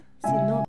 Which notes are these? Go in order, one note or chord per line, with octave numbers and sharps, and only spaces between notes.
C#3 G#3 E5 G#5